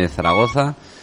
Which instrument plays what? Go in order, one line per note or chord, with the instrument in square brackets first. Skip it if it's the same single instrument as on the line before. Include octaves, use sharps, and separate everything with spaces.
[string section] C#6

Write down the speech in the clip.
de Zaragoza,